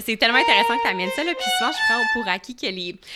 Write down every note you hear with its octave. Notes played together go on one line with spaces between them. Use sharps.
A#4
C5
F#5
A5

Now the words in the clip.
tellement intéressant que tu amènes ça, là, puis souvent je prends pour acquis que les.